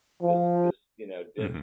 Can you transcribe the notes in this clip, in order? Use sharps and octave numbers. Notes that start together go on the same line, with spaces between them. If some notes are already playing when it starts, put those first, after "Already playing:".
F3